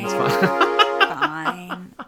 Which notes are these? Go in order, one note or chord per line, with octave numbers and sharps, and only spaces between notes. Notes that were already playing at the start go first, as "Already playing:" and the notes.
C#4 F4 G#4 A#4